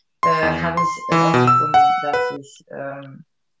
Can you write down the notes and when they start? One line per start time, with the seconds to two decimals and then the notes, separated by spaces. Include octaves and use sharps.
0.23 C6
0.43 E2
0.77 C6
1.12 E3
1.34 B2
1.47 E6
1.74 F#5
2.13 B4